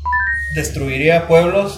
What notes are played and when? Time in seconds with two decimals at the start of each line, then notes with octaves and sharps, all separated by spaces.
0.05 B5
0.13 A6
0.20 G6
0.27 A#6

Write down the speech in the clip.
destruiría pueblos?